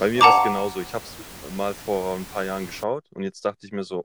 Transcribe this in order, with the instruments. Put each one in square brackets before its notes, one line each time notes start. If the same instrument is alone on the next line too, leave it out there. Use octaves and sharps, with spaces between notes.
[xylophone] F#5 A5 A#5 D6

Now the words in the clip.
Bei mir war es genauso. Ich habe es mal vor ein paar Jahren geschaut und jetzt dachte ich mir so,